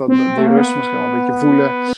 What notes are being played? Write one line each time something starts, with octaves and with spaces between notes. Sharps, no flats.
C4
A3
A#3
B3